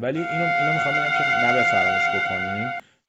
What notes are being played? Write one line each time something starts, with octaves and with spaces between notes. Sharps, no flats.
F5 F#5